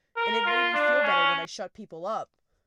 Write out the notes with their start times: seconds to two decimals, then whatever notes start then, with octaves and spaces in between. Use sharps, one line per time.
0.17 A#4
0.46 F4
0.74 D4
1.03 C#4